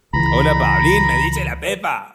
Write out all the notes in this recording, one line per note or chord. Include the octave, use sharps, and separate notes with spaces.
C#2 E3 A#5 B5